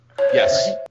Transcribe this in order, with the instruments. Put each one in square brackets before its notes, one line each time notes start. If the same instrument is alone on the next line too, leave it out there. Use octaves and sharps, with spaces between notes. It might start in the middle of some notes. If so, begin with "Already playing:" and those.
[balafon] C#5
C5
E5